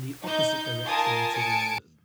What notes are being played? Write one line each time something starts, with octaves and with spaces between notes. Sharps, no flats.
D#4 G6
F4 A#4 G#5 A5 D#6
G#5 A5 C#7 D7